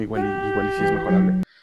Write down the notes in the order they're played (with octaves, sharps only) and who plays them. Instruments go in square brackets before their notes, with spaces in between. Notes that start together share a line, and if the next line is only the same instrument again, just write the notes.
[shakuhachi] F#4
G4
[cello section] E3
F#3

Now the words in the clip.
Igual y, igual y sí es mejorable.